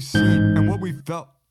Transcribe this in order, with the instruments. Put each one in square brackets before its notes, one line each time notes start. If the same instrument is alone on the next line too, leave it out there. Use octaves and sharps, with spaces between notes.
[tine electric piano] A1 G#2 G6